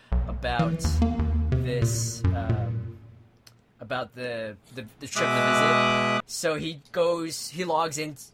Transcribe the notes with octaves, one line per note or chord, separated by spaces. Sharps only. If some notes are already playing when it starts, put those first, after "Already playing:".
B1
E3
D#2
A#3
D#2
C3
A#2
F#2
A#2
B2 G#3 E5 D6 D#6 F#6